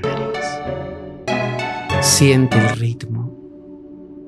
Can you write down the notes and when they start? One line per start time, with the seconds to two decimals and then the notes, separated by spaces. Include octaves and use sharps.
0.04 C#3 F#3 A3 A4
0.34 D5 F#5
0.65 E2 C#3 F#3
1.28 B2 G#3 B3 E5 G#5
1.59 F#5 A5
1.89 F#2 C#3 F#3 A5 C#6
2.51 A2 G#3 B3 D5 F#5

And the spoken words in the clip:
nariz. Siente el ritmo,